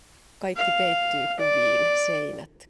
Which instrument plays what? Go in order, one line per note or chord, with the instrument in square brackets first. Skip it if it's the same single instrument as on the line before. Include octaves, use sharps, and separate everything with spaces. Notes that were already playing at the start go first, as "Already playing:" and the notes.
[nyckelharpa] F5
D5